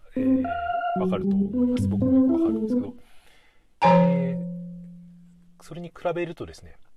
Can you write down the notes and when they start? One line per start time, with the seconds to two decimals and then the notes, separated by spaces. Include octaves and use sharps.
0.16 C4
0.44 F5
0.79 F5
0.96 F#3
1.24 G3
1.53 B3
1.79 G2
2.02 C4
2.29 E4
2.48 A3
2.70 B3
3.82 F3 C#5 G#5 A#5